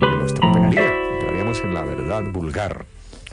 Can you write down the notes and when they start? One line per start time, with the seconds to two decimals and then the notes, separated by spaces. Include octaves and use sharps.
0.02 C#2 G4 B4 B5 C6
0.42 B1 A2 F3 A#5 B5
0.77 E4 F#4 C5 D5 E5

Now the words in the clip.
porque lo estropearía. Entraríamos en la verdad vulgar.